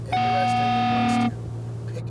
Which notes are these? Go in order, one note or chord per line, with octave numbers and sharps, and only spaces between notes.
A#3 F#5